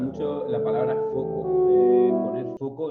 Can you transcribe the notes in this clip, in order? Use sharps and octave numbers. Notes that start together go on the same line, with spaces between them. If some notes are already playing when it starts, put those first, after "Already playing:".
Already playing: E2 C#3 G3
A4
F#2 D3 A3 A4
D2 C#3 E3 G4
F#4
B2 G3 B3
E4